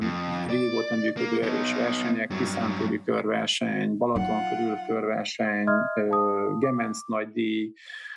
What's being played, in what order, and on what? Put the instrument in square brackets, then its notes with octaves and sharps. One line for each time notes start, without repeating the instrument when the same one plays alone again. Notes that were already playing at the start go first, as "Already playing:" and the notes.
[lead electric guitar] F2
D5
A#3
B3 D#4
G2 F#3
[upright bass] F#3 D#4 [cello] F4 F#5
[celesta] D#5 E5 C6 D#6 F6 G#6
F5 A5 D#6
D6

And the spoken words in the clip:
régóta működő erős versenyek, Tiszántúli körverseny, Balaton körül körverseny, Gemenc nagydíj,